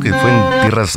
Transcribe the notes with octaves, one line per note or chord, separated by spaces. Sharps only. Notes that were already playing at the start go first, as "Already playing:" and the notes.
Already playing: C#3 F#3 A#3 C#4
C4
C4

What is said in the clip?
que fue en tierras